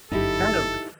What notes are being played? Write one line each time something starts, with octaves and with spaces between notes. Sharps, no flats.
G1 F#2 D#4 E4 G4 A4